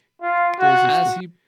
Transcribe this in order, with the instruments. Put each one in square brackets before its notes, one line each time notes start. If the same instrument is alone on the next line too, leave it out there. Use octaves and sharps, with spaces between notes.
[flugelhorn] F4
F#4